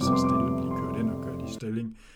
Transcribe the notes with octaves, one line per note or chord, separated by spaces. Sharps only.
F2 C3 G3 B3 D6
C6
D6
C6
A2